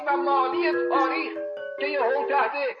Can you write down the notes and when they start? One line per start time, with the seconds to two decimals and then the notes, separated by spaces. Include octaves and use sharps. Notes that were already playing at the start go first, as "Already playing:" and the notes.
Already playing: D5
0.10 F4
0.31 A4
0.53 F4
0.73 B4 G#6
0.94 E4
1.15 G#4
1.36 D5
1.57 C#5
1.78 G4
1.99 A#4
2.20 G4